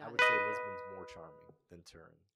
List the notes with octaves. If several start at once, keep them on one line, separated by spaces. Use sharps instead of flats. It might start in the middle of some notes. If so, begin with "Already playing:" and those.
B4 D#5